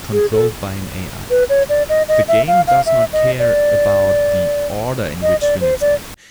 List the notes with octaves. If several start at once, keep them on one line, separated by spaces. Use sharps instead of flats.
G#4
A4
B4
C#5
D5
D#5
D#5
E5
F5
F5
E5
D#5
D5
D#5
D5
C5
D5